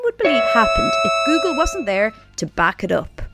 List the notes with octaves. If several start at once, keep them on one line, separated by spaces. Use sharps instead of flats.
C#5 E5 E6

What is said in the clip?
would believe happened if Google wasn't there to back it up.